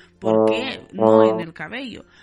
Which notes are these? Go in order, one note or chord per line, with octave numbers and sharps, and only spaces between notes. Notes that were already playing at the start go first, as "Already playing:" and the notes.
A2
A2